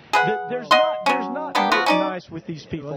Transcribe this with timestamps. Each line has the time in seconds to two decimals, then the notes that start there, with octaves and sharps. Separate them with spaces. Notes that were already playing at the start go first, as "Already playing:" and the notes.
0.13 G#4 B4 F#5
0.71 D#5 F#5 C6
1.06 F#3 C#4
1.55 A#3 B3 D4 G4
1.72 F3 B3 F4 F#4
1.86 C#4 D#4 D5